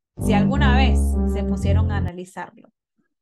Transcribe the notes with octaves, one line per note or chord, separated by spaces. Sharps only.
G1
C#2
G3
F1